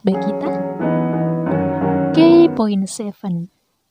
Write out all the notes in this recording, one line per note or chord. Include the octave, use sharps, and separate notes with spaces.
F#3 C#4 G#4
F#3 C#4 G#4
E3 B3 D#4
E3 B3 D#4
F#2 D#3 F#3 C#4 F#4
F#2 D#3 F#3 C#4 F#4
D#3 F#3 B3